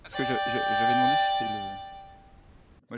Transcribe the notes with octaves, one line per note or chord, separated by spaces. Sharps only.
D5 G5